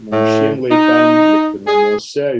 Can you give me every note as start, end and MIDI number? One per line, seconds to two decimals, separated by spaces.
0.12 0.50 45
0.71 1.52 63
1.67 1.96 68